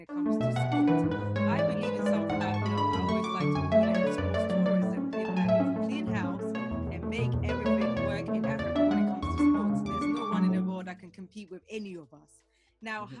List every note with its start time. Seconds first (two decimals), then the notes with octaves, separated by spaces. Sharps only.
0.09 D4
0.26 A3
0.40 B2 E5
0.56 B2 F#5
0.72 D4 F#5
0.88 E3 B4
1.04 G#2
1.11 B4
1.20 G#2
1.36 G#3 C#5
1.51 E3
1.59 D5
1.67 G#2
1.82 G#2 B4
1.99 G#3
2.06 D5
2.15 E3
2.30 G#2 F#5
2.41 A5
2.45 G#2
2.54 C#6
2.62 G#3 B5
2.77 D3 B5
2.93 F#2 B5
3.08 A3 C#6
3.24 F#3 D6
3.40 D3 C#6
3.55 F#2 G#5
3.72 A3 E5
3.83 D5
3.88 F#3
3.95 C#5
4.03 D3 B4
4.18 F#2 D5
4.34 A3 D5
4.50 F#3 D5
4.66 F#3 D5
4.82 A2
4.97 C#4
5.13 A3 A5
5.25 A5
5.29 F#3
5.37 G#5
5.44 A2 E5
5.60 C#4
5.76 A3
5.92 F#3
6.07 A2
6.23 C#4
6.39 A3
6.55 B2 C#5
6.71 E2
6.87 E2
7.03 A3
7.19 B2
7.34 E2
7.49 E2 B4
7.65 A3 C#5
7.81 B2 D5
7.96 E2 C#5
8.13 E2
8.28 A3
8.44 C#3 C#5
8.59 E2 D5
8.75 D4 E5
8.91 G#3 F#5
9.07 C#3
9.23 E2 C#6
9.38 D4 C#6
9.54 G#3
9.70 C#3
9.85 E2 D6
10.01 D4 C#6
10.17 G#3 D6
10.32 F#3
10.48 A2